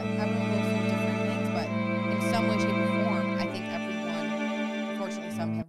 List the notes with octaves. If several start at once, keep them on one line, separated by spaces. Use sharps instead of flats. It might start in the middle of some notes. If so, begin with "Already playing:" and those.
Already playing: A2 G3 D4 A4 E5
A2 G3 E4 C5
A3 D4 G4 D5
A2